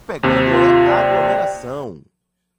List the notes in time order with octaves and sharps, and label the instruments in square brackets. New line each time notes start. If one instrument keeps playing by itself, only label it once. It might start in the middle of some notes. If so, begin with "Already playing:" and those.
[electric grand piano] D#2 C3 [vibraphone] C5
[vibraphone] F4 F5 C6
D5 G5